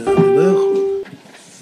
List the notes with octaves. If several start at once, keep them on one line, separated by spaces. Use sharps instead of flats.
G4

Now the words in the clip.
אני לא יכול.